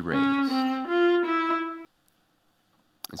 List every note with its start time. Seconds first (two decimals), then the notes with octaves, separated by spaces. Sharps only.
0.12 C#4
0.50 C4
0.88 F4
1.25 E4